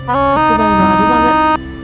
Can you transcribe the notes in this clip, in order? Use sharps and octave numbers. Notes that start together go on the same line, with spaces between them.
B3
C#4
D#4
D#4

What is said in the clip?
発売のアルバム